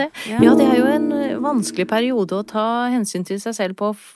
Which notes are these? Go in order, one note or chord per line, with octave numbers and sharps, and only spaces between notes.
A#3 D#4 E4 G#4